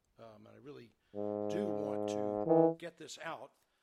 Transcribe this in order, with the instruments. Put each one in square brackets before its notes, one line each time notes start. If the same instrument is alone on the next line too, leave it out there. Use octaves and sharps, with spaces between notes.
[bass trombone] G#2
[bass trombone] D#3 [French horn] E3